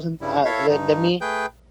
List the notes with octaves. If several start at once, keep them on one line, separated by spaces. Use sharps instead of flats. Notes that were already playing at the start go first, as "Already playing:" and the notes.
G2 C#3 G3 E4
E4 A4 C#5 E5 F5
G2 D#4
A3 G#4 B4 G5 G6